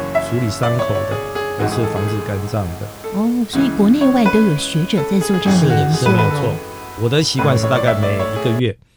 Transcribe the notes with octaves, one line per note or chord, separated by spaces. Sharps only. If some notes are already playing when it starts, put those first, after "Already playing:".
Already playing: F#1 F#2 E3 C#5
E5
D5
C#5
C#5
G#4
G#4
G#1 G#2 E3 F#4
G#4
A4
G#4
G#4
A4
C#2 C#3 E3
C#5
B4
A4
G#4
G#4
G#1 F#2 E3 G#4
F#4
G#4
B4
A4
B4
A4
A1 A2 E3 B4
C#5
C#5
D5
E5
D5
C#5
G#4